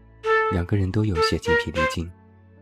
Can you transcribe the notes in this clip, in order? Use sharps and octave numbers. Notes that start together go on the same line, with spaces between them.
A4
A4
A#4
C5